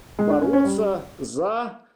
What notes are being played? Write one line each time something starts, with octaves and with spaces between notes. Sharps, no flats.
G#3
D4
C#4
C#4
G3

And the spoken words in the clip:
бороться за